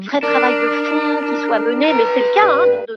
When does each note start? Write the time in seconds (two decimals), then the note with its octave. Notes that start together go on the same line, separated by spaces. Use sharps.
0.23 D4 A#4
1.85 B4 A#5
2.42 G2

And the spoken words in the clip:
vrai travail de fond qui soit mené, mais c'est le cas hein, dans de